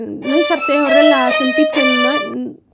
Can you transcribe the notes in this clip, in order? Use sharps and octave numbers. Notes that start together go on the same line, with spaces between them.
D5
E6
E5
D#5
D5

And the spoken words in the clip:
noiz arte horrela sentitzen, no,